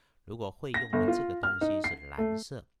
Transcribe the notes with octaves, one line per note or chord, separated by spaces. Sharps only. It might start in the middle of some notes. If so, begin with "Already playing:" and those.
A#6
G1
F4
F6
D#4
C7
A3